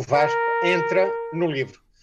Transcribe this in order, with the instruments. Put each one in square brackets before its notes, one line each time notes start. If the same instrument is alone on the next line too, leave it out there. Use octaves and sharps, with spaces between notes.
[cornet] A#4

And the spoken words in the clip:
Vasco entra no livro.